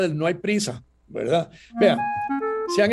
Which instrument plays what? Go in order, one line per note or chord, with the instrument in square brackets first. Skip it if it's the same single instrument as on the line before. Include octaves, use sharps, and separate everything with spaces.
[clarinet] A#3
G#5
C#4
A4
F4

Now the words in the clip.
del no hay prisa, ¿verdad? Vea, se han